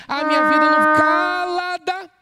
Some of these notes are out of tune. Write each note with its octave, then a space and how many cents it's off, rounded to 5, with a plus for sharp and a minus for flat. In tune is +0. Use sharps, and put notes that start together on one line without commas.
D#4 -25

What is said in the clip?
Ah, minha vida não. Calada.